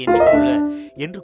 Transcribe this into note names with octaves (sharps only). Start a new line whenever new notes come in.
F4
A#4
D#5
E5
D4